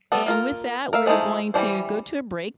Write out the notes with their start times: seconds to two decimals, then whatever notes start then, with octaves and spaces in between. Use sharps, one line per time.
0.12 G3 B3 A4
0.26 A#3 F4 A#4
0.93 A#4 E5 F5
1.06 F3 G#3 A3 D#4 E4
1.54 E3 G3 G#3 D4 C5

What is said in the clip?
And with that, we're going to go to a break.